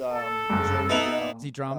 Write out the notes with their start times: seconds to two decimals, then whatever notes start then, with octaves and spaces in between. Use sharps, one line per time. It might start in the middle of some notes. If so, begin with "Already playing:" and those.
0.11 A4
0.50 F#1 G2
0.89 B3 D#4 E4 F7